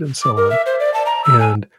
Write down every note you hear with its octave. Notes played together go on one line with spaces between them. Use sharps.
D6
A#4
E5
C5
D5
A5
A#5
E6
G#5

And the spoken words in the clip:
and so on. And